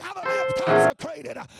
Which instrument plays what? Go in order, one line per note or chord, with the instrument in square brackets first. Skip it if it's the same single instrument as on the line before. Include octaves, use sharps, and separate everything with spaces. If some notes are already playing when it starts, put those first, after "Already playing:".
[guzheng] A4 C5
E2 A#2 A3 C#4 G#4